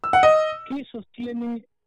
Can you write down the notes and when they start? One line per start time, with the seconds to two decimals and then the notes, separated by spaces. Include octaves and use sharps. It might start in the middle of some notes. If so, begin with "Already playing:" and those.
0.04 E6
0.13 F#5
0.23 D#5